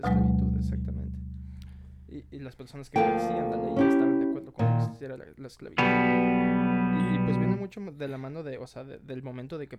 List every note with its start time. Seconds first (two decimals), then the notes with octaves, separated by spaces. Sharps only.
0.03 D2 B2 F#3 G#3
2.96 D2 F3 A#3 A4 G5
3.76 C#4 E4 G4
4.59 A#2 D#3
5.78 B1 B2 G3 B3